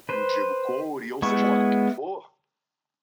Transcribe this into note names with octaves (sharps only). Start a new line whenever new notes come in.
B4 C5
G#3 B3 E4 C#6